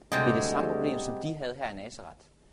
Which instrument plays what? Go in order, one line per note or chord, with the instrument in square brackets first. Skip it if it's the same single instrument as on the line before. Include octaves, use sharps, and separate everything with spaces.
[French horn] D2 [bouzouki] C3 G3 G#3 [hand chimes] D#5 F#5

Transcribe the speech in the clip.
det er det samme problem, som de havde her i Nazareth.